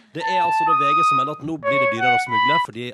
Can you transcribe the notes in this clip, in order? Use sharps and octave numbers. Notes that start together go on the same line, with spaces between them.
A5
D#6
C#5
F#5
B5